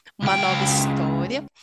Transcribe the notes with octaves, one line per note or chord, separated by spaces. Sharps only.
C#2 G5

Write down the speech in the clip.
uma nova história.